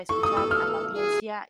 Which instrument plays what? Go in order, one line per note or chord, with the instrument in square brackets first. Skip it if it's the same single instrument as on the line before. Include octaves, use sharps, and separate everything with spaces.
[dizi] A4 [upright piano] C#6
[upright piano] D#6
E6
F6
[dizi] G#4